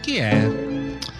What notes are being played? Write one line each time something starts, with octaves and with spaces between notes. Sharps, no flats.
C#3 A3 C#4 A4 C5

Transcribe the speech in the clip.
que é.